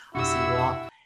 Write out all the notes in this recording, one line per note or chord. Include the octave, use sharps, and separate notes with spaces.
F1 B2 D4 E4 F#4 G4 E6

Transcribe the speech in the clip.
I'll see you all